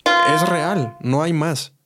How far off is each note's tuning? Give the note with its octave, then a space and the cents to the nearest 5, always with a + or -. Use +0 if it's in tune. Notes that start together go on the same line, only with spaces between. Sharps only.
F4 -15